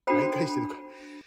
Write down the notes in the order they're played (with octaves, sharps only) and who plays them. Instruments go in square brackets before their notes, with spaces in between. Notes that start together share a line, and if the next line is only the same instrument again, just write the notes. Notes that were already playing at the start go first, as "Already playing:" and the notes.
[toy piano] D4 F#4 A4 C5 G5 B5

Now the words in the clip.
毎回してるか。